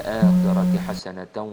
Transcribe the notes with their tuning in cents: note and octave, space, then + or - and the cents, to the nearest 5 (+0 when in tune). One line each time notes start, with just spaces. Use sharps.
F#3 -40